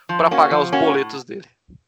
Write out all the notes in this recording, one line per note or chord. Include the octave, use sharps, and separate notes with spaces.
F3
A#3 C#4 F#4
F3
A#3 C#4 F#4
A2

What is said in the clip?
para pagar os boletos dele.